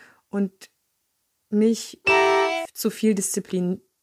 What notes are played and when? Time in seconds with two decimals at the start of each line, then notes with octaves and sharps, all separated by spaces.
2.07 E4 G4 A4 F#5 A#5 E7